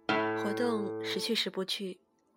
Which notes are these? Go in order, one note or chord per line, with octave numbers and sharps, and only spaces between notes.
A2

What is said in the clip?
活动时去时不去，